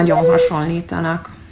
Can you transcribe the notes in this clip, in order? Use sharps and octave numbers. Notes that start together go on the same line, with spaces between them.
D5
F5
B4